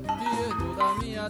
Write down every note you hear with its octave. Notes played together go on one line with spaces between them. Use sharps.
A5
A#5
D#6
C6